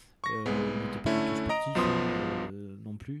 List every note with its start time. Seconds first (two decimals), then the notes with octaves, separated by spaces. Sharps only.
0.24 C#6 A#6
0.46 C2 G#3 B3
1.06 D3 A3 C#4 E4
1.49 D#5 A#5 D7
1.75 B1 F#2 F3 B3 C6 D#6